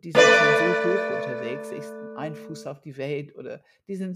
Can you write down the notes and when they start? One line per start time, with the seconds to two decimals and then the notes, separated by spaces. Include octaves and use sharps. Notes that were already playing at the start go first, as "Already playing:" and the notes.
0.15 A3 B4 D5